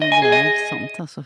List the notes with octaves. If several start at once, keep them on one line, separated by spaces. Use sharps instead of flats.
D#5
G#5
G#4
D#5